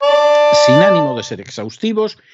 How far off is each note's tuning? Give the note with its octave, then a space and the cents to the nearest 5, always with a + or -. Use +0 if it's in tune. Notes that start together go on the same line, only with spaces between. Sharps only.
D5 +10 A5 +10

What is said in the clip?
Sin ánimo de ser exhaustivos,